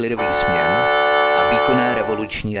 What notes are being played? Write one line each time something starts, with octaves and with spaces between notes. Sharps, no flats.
D2 A4 D5 F#5